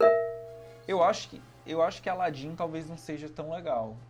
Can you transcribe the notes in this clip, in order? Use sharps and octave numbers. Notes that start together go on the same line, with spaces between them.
A#4 E5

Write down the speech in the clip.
Eu acho que eu acho que Aladdin talvez não seja tão legal.